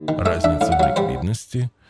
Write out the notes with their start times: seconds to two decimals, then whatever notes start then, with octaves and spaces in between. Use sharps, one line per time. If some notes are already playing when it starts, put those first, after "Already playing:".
Already playing: D#2
0.08 D#3
0.26 A3 E5
0.44 D4 E5
0.61 A2 F5
0.72 F#5
0.80 F#3 F5
0.96 G3 C5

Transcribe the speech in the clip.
разница в ликвидности,